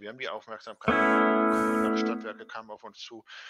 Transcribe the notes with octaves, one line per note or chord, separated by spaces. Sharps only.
A3 B3 C#4 E4